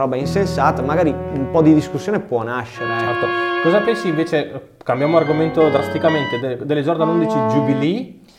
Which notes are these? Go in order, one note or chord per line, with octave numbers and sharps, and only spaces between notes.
E2 B2 E3 F#3
F4 C#5
A#2 F#5 C7
A1 F3 C4 F#4 G6
G2 C#3 F#3 A3 D4 E4 G#4 G6
B5
A3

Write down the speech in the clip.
roba insensata, magari un po' di discussione può nascere. Ecco. Certo. Cosa pensi invece, cambiamo argomento drasticamente, de- delle Jordan 11 Jubilee?